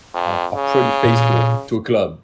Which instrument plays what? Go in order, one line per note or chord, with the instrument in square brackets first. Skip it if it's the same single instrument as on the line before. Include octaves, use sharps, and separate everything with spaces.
[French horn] F2
C#3
[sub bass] A#2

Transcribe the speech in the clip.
are, are pretty faithful to a club.